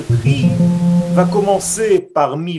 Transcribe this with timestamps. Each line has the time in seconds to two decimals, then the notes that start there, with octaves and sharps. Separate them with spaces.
0.09 A#2
0.26 C#3
0.43 F3
0.60 F3